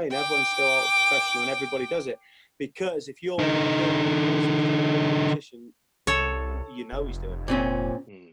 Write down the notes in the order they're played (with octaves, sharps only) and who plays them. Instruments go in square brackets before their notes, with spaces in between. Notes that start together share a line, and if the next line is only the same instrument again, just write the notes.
[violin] G5 D6
[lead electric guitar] D3 D#4
[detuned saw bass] C2 [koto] A4 C#5
[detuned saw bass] F1
[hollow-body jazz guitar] A#2 C4 C#4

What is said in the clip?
I mean? Everyone's still ultra professional and everybody does it. Because if you're not doing it, the person that's trying to get your position, you know he's doing it. Mm.